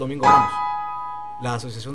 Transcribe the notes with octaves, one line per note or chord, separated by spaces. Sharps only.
G#5 B5 D#6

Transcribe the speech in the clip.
Domingo Ramos. La Asociación